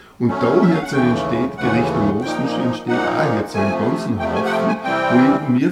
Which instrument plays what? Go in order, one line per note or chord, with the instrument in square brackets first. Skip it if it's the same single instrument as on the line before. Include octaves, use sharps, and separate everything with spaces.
[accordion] B2 F#3 A3 C#4
E5
F5
F#5
D#2 C#3 E3 A3 G5
D#2 C#3 E3 A3 F#5
A#2 F3 A#3 D#4 G5
A#2 F3 A#3 D#4 F#5
C3 F3 A3 G#5
C3 F3 A3 G5
G#5
F#5
G5
G#5
C3 E3 G3 C4 G5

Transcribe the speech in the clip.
Und da jetzt entsteht, Richtung Osten entsteht auch jetzt ein ganzen Haufen, wo ich, mir